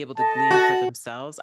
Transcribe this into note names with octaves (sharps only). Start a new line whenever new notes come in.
A4 D#5 A5
F#4